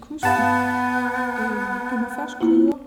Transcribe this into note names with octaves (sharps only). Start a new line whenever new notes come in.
G2 B3 G4 F5 F#5 A5
A#3 E4 F4